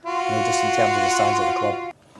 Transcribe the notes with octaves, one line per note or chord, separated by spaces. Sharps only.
F4 F#4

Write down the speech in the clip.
You know, just in terms of the size of the club.